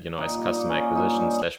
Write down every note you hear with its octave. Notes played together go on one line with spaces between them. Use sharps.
A#2 D#4
G3
D#4
A#3
C#4
A#2
G2 D#4
G3